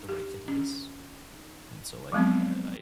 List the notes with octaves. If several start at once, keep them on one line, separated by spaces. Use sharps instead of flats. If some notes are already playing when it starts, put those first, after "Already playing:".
G4
C#4
F3 F#3 G#3 B3 C4